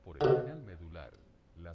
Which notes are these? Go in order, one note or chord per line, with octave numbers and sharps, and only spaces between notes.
B2 D3